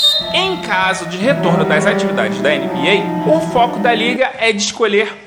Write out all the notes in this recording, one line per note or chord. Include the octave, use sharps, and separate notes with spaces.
D5
D#5
F3 E5
F5
F3 E5
D#5
D5
D#5
E3 E5
F#3
G3 E5
G3 D#5
G#3 C#5
G3 D5
G#4
D#4
E4
F#3
F3 D#4
F4
E4
D#4
F3
E3 E4
F3
F#3 E4
D#4
D4
D#4
G3
G#3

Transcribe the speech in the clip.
Em caso de retorno das atividades da NBA, o foco da liga é de escolher